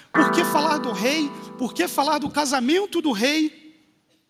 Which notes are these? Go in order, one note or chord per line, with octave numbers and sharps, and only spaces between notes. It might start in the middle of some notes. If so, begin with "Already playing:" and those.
E3 G3 A3 B3